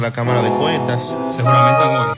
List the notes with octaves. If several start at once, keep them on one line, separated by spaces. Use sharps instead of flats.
G#2 B2 E3
C3 E3
C#4 D#5
A#4